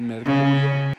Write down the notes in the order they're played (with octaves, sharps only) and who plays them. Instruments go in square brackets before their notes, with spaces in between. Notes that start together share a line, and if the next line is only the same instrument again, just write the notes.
[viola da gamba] C#3